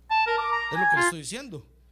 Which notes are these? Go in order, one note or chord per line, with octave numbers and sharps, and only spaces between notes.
A5
A#4
D6
A#5
G#5
F4